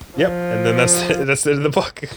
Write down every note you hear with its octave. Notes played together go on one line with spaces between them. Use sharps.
F3